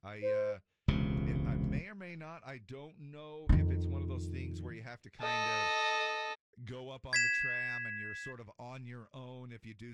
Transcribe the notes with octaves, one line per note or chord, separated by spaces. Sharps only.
C5
E1 C#2 C3
F2 D#3
A4 D#5
G#6 B6 E7